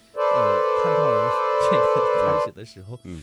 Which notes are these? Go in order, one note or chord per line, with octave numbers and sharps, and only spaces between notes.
A4 B4 C5 D5